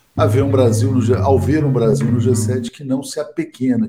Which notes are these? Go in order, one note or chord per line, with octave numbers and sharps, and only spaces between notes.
G#2 C#4
C4
G#2
C#4
G#2 C4
G#2
F#2
C#3
C#3
C#3
G#2 A#3
G#2